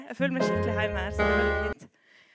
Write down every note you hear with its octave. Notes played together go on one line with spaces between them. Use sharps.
F3
G#3 C5 D#5
F#2
D2
F3 G3 G#3 G#4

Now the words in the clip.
Jeg føler meg skikkelig hjemme her. så det er veldig fint.